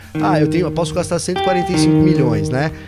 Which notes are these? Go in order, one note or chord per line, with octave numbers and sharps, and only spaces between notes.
D#3
G4
D#3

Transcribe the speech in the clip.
Ah, eu tenho, eu posso gastar 145 milhões, né?